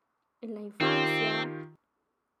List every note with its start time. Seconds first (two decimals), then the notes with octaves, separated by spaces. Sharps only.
0.81 D#3 C4 F4 G4